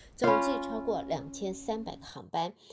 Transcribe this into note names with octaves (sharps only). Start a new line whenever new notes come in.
C#4 F4 C#5 B5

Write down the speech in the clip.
总计超过两千三百个航班。